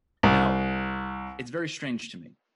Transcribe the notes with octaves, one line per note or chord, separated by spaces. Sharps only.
C2